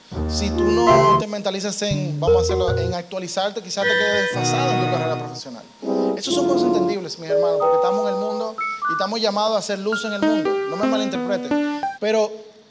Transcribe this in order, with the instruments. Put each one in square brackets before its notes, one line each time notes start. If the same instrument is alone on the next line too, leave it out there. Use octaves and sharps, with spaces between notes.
[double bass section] D#2
[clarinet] F4
[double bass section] D2 C#3 E3 [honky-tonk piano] G4 E5 [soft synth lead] C6
[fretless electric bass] D3 D4
[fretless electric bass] E2 [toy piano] A#4
[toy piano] F#4 F#5
[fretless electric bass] F2 A#2 [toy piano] C5
[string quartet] B4 G6 A6 A#6
B2 D#3 F#4 D#6
[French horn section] G3 G#3 B3 C4 E4 G#4
G#2 D3 F#3 E4 F4
[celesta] G#4 D5
B4 G5 A#5 D#6
E6 C#7
D6 F#6
[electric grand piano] F6
D#4
G4
C4
B3
D4
G5